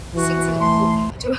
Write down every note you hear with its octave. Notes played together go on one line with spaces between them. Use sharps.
E3 F#4
A3 C6